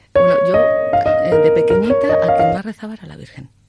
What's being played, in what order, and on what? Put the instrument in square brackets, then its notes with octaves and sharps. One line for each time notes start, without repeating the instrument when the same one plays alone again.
[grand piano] C#5
D#5
F5
D#5
A#4
A#4
C#5
D#5
F5
F5